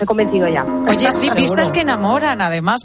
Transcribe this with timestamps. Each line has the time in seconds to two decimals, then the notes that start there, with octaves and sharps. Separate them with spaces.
0.19 F2 D#4
0.43 F3 G#3
0.67 F2
0.91 F3 G#3
1.14 G#2 F4
1.38 G#3
1.63 G#2 F4
1.86 G#3
2.11 G#2